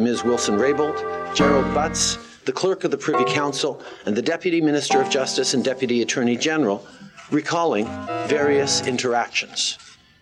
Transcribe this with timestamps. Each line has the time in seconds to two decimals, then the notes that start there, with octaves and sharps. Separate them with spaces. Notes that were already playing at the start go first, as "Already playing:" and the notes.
0.13 F2 G4
1.39 E1 F#3 A#3 D4 D#4 C#5
3.13 G4 B4 E5 F#5
4.90 G3 A#3 G4
7.84 F#2 G#3 C4
8.07 A#2 E4 B4 D#5 F5 E6
8.28 A3 A4 B4
8.40 G2 B2 E3 A3 C#4